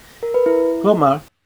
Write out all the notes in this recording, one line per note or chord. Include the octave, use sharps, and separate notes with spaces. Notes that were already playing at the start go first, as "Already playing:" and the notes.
A#4
B4
E4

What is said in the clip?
כלומר,